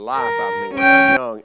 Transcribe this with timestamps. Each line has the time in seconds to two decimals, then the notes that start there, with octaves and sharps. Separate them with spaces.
0.16 A#4
0.75 C#4 G5